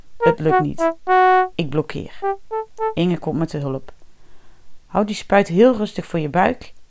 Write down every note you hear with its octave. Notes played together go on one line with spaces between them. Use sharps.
A#4
F#4
E4
F#4
G4
A4
A4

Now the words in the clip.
Het lukt niet. Ik blokkeer. Inge komt me te hulp. Houd die spuit heel rustig voor je buik